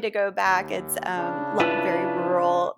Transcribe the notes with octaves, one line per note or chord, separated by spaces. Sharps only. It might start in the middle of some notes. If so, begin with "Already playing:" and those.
D#2
C#3 D4
E4 F4 B4